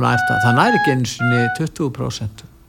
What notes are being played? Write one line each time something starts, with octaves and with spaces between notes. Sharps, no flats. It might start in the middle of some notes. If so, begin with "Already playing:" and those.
F#5
G#5
F5
F#5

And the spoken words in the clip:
nær, það nær ekki einu sinni 20%